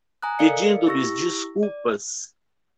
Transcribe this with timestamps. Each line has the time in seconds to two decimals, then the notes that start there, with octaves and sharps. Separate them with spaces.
0.22 G#5 A#5 D#6 F#6
0.39 A4 A#4 D5 D#5 F5 C#7
0.87 E4 G4 C#6 E6 A#6
1.63 D5